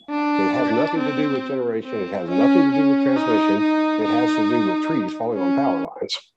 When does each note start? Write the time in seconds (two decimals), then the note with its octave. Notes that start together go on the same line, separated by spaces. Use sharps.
0.10 D4
0.98 C4
1.84 C4
2.29 C#4
2.72 C#4
3.16 D#4
3.60 D#4
4.04 D#4
5.34 C#4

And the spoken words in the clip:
It has Right. nothing to do with generation. It has nothing to do with transmission. It has to do with trees falling on power lines.